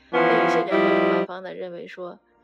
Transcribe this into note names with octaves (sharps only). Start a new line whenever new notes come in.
E3 F3 B3 C#4
F3 G3 E4 D#5